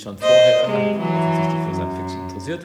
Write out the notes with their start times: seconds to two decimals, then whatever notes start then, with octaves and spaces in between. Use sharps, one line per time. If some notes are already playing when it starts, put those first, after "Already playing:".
0.22 C5 D#5
0.64 C3 G#3
0.98 E3 F#3
1.71 F#2